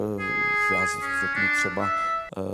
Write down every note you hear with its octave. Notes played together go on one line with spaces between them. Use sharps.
G#4
C#4
D4
E5